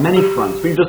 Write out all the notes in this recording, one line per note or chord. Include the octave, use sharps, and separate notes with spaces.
G4